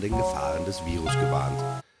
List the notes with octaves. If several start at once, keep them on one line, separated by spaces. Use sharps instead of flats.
F#3 A3 C#4 C#5
D#4
C3 G#4 F5
E4